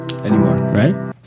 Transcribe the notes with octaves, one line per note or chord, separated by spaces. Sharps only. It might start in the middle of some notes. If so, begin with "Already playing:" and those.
Already playing: C3 E3
C3 E3 G3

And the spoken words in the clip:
anymore, right?